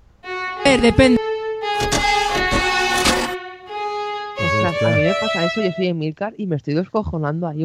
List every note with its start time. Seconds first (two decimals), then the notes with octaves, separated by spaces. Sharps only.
0.24 F#4
0.59 G#4
0.94 A4
1.63 G#4
1.96 G#4
2.31 F#4
3.69 G#4
4.37 C#5
4.72 D5
5.06 E5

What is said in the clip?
Depende. Pues Ostras, a mí me pasa eso, yo soy Emilcar y me estoy descojonando ahí